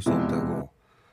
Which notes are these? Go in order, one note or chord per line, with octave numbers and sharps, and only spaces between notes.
E2 C3 F3 G#3 E4